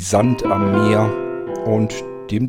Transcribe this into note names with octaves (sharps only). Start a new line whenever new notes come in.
C3 D#4
E4
E3 G3
E4
F4
C3
E3 G3
C3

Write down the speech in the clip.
Sand am Meer. Und den